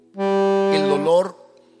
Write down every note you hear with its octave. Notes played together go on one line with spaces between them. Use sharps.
G3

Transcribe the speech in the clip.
El dolor